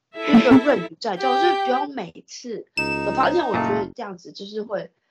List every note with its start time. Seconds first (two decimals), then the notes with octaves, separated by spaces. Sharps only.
0.16 E4 A4 E5
1.19 G4 G5
2.77 C#2 D#4 E7
3.54 F#1 A#2 A3